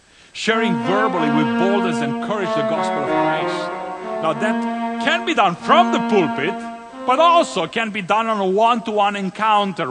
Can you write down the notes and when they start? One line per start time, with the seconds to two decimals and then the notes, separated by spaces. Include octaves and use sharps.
0.52 A#3
0.83 C4
1.16 A#3
2.43 A3
2.75 F#3
3.06 D#3
3.38 F3
3.71 F#3
4.03 A3
4.34 A#3
5.62 A#3
6.91 C4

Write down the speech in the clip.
Sharing verbally with boldness and courage the gospel of Christ. Now, that can be done from the pulpit, but also can be done on a one to one encounter.